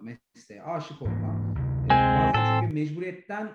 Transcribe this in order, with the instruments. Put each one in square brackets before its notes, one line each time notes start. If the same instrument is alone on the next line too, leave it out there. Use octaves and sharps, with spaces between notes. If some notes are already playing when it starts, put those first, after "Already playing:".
[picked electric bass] G#2 E3 A#3
D2 C3
[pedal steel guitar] G#3 C4 [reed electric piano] G#5
[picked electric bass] A2 [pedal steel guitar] C4 A4